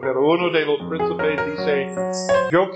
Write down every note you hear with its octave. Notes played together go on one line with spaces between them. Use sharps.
C#3 A#4
G#3
F2
G#4
C#4 A#4
A#4
F#3
F#3
C#5
C5